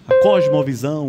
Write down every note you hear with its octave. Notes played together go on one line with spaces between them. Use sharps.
C5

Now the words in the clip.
a cosmovisão,